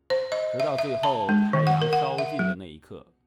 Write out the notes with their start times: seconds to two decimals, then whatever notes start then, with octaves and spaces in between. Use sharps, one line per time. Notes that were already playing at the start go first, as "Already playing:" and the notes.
0.10 C5
0.32 D#5
0.60 E5
0.78 E5
1.03 A5
1.29 G#3
1.53 D#3
1.67 F#5
1.82 A#4
1.93 F#5
2.18 E5
2.39 F#3